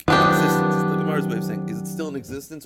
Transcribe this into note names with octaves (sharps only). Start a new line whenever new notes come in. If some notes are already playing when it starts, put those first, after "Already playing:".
F#2 D#3 F3 B3 D4 G4